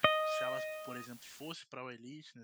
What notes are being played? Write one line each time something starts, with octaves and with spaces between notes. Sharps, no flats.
D#5